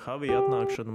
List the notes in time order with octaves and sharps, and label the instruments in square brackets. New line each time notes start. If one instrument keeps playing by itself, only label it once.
[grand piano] G4